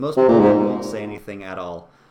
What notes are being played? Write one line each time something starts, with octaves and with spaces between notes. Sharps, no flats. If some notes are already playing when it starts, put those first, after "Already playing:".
C3
A#2
G#2